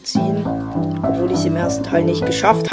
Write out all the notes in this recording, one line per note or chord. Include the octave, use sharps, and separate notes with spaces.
A2 E3 G5
A1
G2 E3
A1 E5
G2 E3
A1 D5
G2 E3
A4
A1 B4
E3 A4